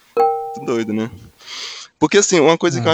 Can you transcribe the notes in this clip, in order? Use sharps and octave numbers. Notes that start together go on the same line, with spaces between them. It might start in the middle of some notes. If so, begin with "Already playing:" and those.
A#4 G5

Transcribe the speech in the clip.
Muito doido, né? Porque, assim, uma coisa que eu É.